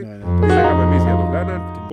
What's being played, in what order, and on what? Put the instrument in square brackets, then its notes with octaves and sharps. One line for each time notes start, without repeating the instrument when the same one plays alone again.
[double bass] F2
[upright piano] G#4
F#4
F4
[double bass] F2 [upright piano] D#4
[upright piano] F4